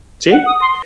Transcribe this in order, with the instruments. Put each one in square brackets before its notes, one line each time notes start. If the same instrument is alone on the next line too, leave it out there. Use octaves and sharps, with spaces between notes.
[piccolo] F#5
D#6
C6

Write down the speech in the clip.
¿sí?